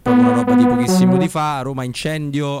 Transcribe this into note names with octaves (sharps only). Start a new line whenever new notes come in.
B3
B3
F#3